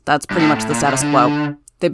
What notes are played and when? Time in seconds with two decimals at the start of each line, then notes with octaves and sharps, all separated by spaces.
0.31 G2
0.39 A2
0.55 A2
0.70 A#2
0.86 C3
1.01 D3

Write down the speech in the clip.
That's pretty much the status quo. They've